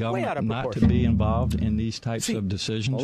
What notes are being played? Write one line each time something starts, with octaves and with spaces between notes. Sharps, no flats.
D#2 G#2 G3 A#3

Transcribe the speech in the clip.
the Way out of government not to be involved in these types See, of decisions.